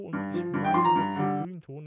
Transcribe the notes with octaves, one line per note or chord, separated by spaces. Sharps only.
G2
F3
G2
G5
F3 C6
A#5
G2
D3 G3